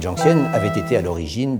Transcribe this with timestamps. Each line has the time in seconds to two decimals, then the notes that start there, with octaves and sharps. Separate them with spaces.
0.17 E3 B4 E5 G5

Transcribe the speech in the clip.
Zhongxian avait été à l'origine